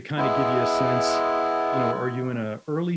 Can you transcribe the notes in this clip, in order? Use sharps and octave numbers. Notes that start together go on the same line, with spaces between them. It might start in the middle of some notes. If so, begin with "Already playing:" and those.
G#3 B3 E4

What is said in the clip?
kind of give you a sense. You know, are you in an early